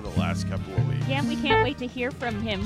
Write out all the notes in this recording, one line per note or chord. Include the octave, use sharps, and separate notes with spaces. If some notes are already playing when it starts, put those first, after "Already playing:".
G2 F3 G#3
A#2 D3
A#3
A1 A4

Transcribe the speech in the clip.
the last couple of weeks. Yeah, we can't wait to hear from him.